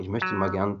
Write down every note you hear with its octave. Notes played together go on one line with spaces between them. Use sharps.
F#3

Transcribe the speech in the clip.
ich möchte mal gern